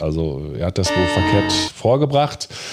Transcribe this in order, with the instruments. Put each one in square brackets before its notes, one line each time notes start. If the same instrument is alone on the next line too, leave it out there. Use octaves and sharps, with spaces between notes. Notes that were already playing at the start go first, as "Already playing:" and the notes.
[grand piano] D4 [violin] A4 A#5
[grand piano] F#1 [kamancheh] D#4